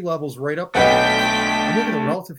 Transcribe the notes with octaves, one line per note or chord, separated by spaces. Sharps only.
B1 A3 D4 B4 F#5 G5 B6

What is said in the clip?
levels right up there with those. I'm looking at the relative